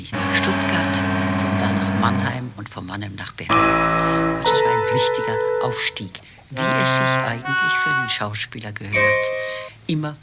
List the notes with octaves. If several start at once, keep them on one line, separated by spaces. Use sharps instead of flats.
G2 C#4
A1 E3 D6 E6 D#7
A4 B4 A#5
C3
F#4
C5 D#5 C#6 D6